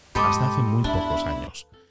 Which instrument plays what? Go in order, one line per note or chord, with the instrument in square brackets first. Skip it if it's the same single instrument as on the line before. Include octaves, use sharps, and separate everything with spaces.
[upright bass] G#2 [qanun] G4 A4 D#5 [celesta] B5 C6 D6
[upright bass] B3 [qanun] D4 [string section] E4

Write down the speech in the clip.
hasta hace muy pocos años.